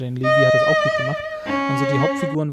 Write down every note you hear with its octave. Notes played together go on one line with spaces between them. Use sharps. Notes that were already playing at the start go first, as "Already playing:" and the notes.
D#5
C#4